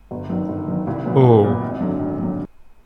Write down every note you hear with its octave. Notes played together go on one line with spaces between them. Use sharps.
G1
F#2 D#3
G1
F#2 D#3
C2
A#2 F#3 B3
C2
A#2 F#3 B3
G#1
F#2 D3 F#3
G#1
F#2 D3 F#3